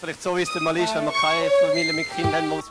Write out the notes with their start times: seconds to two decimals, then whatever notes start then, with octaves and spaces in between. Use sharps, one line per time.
0.47 D#6
0.78 A3
1.11 C#6
1.42 C#5
1.76 C7
2.13 G4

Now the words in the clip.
vielleicht so, wie es mal ist, wenn man keine Familie mit Kindern haben, muss